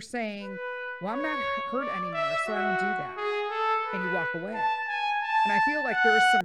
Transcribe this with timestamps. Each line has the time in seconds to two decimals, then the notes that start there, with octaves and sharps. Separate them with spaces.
0.42 B4
1.10 C#5
1.79 D5
2.13 E5
2.48 F#4
3.17 G#4
3.50 A4
3.86 B4
4.54 A5
4.88 G#5
5.23 A5
5.91 F#5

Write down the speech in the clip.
saying, well, I'm not hurt anymore, so I don't do that. And you walk away. And I feel like there is some